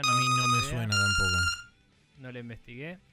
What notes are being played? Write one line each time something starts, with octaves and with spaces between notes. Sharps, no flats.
D#6
F6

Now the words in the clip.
a mí no me idea. suena tampoco. No le investigué.